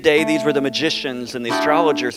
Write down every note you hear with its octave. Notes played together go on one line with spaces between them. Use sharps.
A3
D4 E4 F#4 G4 A4 D#5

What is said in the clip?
day, these were the magicians and the astrologers.